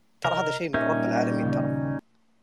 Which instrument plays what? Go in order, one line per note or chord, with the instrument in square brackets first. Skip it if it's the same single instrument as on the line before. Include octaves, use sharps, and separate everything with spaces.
[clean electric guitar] C2 D#5 [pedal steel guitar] A#4
[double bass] A#2 G3 [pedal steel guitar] C#4 D#4 [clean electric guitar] A#4 E5
[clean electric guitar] D#2 C#3 D5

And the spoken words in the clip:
ترى هذا شيء من رب العالمين ترى.